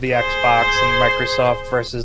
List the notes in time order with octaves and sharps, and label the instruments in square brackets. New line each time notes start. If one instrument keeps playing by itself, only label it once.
[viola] G#4 C5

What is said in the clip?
the xbox and microsoft versus